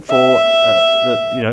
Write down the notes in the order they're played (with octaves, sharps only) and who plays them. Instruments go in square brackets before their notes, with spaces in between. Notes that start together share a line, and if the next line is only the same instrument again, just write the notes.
[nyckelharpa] E5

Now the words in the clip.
for uh, the you know